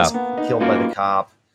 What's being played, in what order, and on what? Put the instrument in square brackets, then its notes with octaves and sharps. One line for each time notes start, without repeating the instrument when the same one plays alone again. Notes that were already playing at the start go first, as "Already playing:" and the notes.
Already playing: [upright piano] A#3
B3
D#4
[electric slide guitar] A#3 C#4 F#4 A#4 [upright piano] F4